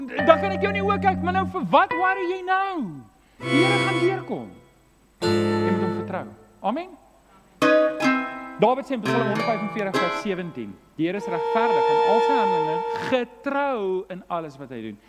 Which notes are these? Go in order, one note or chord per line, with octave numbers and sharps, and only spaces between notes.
F#2 D5 D#5 G5
B4
C3 E4 F4 B4 C#6
G#2 F3 D4 A4
C#4 D#4 B4 D#5
C4 E4 G#5
C3 A3
E3 D5
D4 E4 G#4 C5
A#4 A5